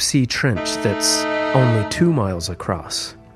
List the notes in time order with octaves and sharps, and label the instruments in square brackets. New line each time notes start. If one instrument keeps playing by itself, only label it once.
[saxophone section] A3 D#4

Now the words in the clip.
sea trench that's only two miles across,